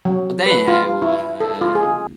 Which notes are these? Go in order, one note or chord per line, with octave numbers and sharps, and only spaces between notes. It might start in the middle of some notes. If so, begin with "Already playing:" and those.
F#3
B4
F4
E4
A4
F4
G#4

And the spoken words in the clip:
Og den er jo eh,